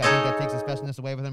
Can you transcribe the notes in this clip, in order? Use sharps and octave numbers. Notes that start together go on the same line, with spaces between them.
D#4 G#4 A4 C#5 D#5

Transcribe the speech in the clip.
I think that takes his specialness away with him.